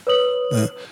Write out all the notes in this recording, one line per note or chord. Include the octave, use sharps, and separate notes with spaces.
B4 C#5 D#6 F#7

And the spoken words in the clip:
Né?